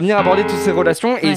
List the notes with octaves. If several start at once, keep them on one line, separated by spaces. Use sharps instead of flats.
F2
G#3
F2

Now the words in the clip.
venir aborder toutes ces relations et Ouais.